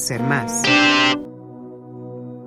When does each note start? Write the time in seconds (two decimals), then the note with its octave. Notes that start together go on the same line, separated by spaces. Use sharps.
0.16 A#3
0.65 D4 G4 C5